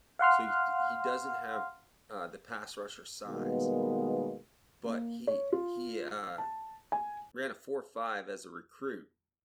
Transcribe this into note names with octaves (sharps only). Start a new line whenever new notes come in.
F5 F#5 C6 F6
B2 D#3 G3 G#3 A#3 B3
A#3
C#5
F4
A5
G#5